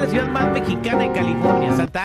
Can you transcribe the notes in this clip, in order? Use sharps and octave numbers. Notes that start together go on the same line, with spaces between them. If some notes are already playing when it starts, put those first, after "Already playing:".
Already playing: D3 G3 D4 F#4
D#2
D3 G3 D4 F#4
A#2
G3 C4 F#4 A#4
A#2
G3 C4 F#4 A#4
C3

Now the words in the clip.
la ciudad más mexicana de California, Santa